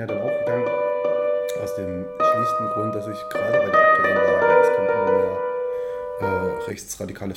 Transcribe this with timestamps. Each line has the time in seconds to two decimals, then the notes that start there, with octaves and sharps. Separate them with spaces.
0.09 D5
0.28 D5
0.47 B4
0.66 D5
1.04 D5
2.20 D#5
3.35 D5
3.53 D5
3.73 D#5
3.93 D#5
4.04 D5
4.16 B4
4.28 D5
4.42 A#4
4.50 B4
4.88 A#4
5.07 B4
6.22 A#4